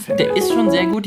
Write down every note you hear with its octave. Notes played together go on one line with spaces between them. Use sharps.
C#5
B4
G#4
F#4
E4
C#4
E4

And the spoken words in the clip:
finde der ich. ist schon sehr gut.